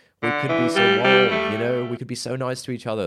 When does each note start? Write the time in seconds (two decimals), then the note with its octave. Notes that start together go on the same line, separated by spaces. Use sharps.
0.23 D3
0.49 E3
0.76 G3
1.04 G3
1.31 A3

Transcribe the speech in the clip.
we could be so moral, you know, we could be so nice to each other.